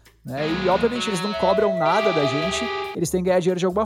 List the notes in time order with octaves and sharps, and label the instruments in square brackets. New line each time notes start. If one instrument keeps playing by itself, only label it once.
[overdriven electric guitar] D#2 G#3
F#3
[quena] E5
[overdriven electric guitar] G4 G#4